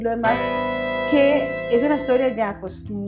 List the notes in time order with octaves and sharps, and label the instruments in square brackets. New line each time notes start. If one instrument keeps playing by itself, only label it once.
[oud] E3 G3 B3 [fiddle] C5 E5